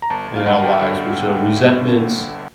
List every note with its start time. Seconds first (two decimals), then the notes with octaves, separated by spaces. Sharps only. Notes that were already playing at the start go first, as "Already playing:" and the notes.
0.02 A#5
0.10 G1 A5
0.28 G1
0.36 F5
0.46 G2 F#5
0.64 G1 G5
0.73 E5
0.81 D3 F5
0.99 G2
1.17 G1
1.35 D3
1.52 G1
1.70 G1
1.88 D3
2.05 G1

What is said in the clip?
in our lives, which are resentments.